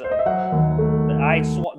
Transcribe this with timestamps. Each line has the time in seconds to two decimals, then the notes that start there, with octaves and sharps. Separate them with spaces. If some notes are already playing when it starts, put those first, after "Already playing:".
0.04 C5
0.11 D#5
0.19 E5
0.26 F#3 F#5
0.52 D#2
0.78 A3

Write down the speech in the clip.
I'm, I swap.